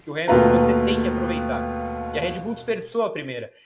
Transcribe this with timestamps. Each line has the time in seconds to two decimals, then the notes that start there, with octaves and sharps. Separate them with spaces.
0.28 D#2 B2 A3 F4 B4 A#5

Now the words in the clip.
que o Hamilton, você tem que aproveitar. E a Red Bull desperdiçou a primeira.